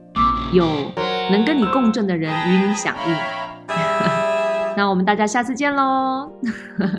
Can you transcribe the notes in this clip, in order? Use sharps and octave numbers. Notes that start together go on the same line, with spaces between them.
A#1 C3 D6 E6
F#2 C#3
B1 G4
F#3 A#4 C5
C5 E6
G#4 B4 G5 A5 A#5
C#5 E5 F5 G5 A#5 B5
G3 G#4 E5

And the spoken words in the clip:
有能跟你共振的人与你响应。那我们大家下次见喽，